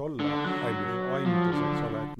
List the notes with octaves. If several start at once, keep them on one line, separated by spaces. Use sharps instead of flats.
D3
F#3
F3
D3